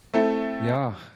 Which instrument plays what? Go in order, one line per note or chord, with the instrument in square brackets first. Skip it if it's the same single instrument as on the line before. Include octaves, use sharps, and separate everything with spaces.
[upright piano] A3 C4 E4 A4